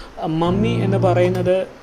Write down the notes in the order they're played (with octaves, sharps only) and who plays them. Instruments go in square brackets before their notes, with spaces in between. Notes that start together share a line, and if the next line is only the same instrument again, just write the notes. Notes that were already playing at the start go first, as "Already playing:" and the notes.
[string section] A#1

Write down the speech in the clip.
മമ്മി എന്ന് പറയുന്നത്